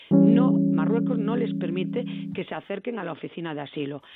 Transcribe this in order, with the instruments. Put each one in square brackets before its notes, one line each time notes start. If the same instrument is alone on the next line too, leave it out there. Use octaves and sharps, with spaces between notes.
[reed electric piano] E3 G3 C#4